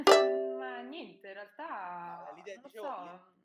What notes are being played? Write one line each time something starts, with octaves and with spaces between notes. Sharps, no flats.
G4 D5 E5